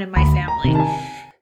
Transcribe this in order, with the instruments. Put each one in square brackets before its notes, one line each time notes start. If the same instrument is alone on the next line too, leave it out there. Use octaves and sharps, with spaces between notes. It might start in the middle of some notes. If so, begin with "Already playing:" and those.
[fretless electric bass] D2 [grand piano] B5
[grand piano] A#5
[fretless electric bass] C3 D#3
[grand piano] A5
G#5